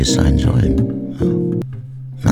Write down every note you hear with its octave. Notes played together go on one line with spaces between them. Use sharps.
C3 G3 A#3 D#4 A#4
C2 C3 G3 A#3 C#4
G#2 F3 A#3 F4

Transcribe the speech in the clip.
es sein sollen. Ja.